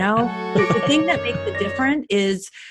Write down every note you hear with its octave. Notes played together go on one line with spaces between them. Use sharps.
F#3 A3 F#4 A4 F#5 G#5
C#5 D6 A#6 D7
F#2 D#3 C#4
D5 A#6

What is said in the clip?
you know the, the thing that makes it different is